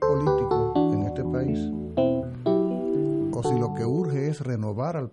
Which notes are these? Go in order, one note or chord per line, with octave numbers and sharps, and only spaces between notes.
D2 A4 C5
D2 G4 B4
D2 F#4 A4
E3 D4 F#4
E2
E2
A3
E2
B2 C4 E4
B2
F#3 E4 G4
B3
D3
G2
D3 F#4 A4
G2